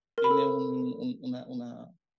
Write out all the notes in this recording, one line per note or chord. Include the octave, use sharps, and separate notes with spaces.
A#4
B5
A4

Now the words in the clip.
tiene un, un, una, una,